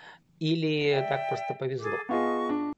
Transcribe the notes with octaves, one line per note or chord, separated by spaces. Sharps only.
D5 E5 G5
G#4 A4 D6
B3 F4 G#4 D#5 A5 C#6
D4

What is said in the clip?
или так просто повезло?